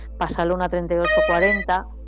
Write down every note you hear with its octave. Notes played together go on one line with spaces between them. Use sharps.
D#5
B6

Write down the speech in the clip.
pasarle una 38-40,